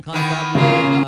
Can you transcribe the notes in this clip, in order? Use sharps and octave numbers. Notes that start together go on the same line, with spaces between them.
D#3 E3 B3
C#3 A#3 C#4 F4